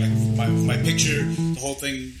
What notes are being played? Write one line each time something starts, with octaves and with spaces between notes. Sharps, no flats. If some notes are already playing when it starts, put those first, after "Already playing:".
Already playing: A2
C2
C2
E3
C2
E3
C2
E3
E3